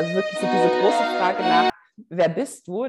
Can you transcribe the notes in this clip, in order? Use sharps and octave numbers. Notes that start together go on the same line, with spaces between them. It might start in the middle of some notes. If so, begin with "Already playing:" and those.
Already playing: D#5
B3 D#4 F#4
F5
A#3 D#4 F#4 F#5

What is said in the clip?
Also wirklich so diese große Frage nach, wer bist du?